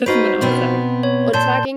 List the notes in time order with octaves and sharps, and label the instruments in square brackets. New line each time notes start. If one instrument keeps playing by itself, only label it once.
[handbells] D#4 F#4 C5 [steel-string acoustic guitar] B4 D#5
[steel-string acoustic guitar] B2 B3 C4
[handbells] C#5
[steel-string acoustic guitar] A#2 [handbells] A5 C6 G6